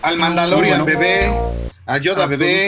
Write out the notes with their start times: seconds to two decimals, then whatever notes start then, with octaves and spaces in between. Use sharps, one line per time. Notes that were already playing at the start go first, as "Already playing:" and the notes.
0.19 F3
0.54 F#4
0.95 A#3
1.21 A#1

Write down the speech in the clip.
Al Mandalorian bebé. Ayuda, bebé.